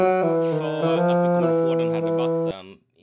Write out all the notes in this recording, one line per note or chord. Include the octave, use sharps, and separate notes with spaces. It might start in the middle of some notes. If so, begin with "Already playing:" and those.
Already playing: F#3
E3
D#3
E3
F3
E3
E3